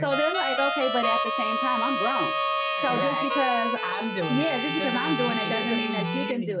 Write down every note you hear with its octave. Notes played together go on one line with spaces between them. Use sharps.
D#5 F5
E5 F#5
D#5 F5
D5 E5
C#5 D#5
C#5 D#5
B4 C#5
A4 B4
G4 A4
A4 B4